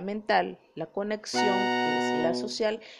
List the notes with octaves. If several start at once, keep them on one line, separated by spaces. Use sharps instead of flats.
B2 F#5 A#5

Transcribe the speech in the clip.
mental, la conexión, que es la social,